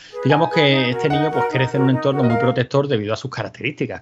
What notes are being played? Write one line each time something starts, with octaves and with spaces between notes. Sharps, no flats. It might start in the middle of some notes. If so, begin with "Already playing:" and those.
G#4 B4
D#4 G#5
G#4 B4
D#4
F#4 A#4
D#4 F#5
F#4 A#4
D#4
F#4 A#4
D#4
F#4 A#4
D#5
A#4 F5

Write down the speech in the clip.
Digamos que este niño pues crece en un entorno muy protector debido a sus características,